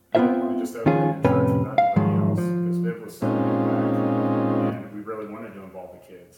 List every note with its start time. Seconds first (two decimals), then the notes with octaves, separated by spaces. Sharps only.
0.15 B3 C4 D#4 F4 C5 E5
0.86 D#3 F3 C#4 F4 G#4
1.25 F2 A2 C3 C#4 B4
1.78 F5
1.96 G#2 D#3 F3 F#3 G#3
2.38 F3
3.22 A#2 G#3 C4 C#4 D#4 F4